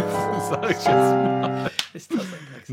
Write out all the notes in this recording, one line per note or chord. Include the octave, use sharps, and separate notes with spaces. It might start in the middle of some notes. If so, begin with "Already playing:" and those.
Already playing: G#2 F3 G#3 B4 D5 D#5
G5 B5
C3 G3 F5 G#5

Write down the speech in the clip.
Sag ich jetzt mal. Ist das ein Drecksau.